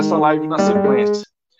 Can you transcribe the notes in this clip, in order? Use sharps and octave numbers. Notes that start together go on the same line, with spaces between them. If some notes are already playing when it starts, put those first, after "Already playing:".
Already playing: D#3
G3
G#3
G3
G#3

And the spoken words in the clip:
essa live na sequência.